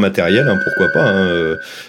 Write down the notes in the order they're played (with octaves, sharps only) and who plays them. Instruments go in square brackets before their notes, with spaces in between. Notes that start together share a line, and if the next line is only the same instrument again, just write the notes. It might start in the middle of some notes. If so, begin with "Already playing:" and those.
[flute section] C#5 F#6 G6